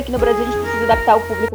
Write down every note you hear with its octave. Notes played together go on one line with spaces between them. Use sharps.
G#4
A#4
A#4